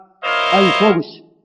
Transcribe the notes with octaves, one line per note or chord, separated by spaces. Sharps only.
E4 A#4 C5 C#5 D#5 F5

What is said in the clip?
الفرس